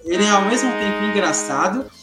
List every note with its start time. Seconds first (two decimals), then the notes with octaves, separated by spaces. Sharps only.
0.11 G#3 D#4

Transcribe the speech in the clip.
Ele é ao mesmo tempo engraçado,